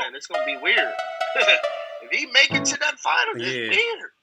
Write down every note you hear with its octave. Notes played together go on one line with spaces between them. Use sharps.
D#5 F5
E5 F#5
E5 F#5
E5 F#5
D#5 F5
D5 E5
A2 E3 A3 C#4